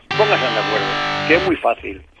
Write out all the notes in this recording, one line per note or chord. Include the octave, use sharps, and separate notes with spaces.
D3 G4